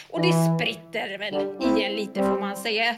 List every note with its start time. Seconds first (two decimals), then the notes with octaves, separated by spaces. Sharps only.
0.17 E3
1.31 D3 G3
1.59 C4 E4
2.16 G3 C4